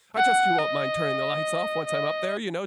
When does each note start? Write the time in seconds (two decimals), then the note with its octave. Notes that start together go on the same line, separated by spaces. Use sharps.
0.17 F#5
0.59 D#5
1.87 D#5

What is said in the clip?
I just you won't mind turning the lights off once I'm up there, you know,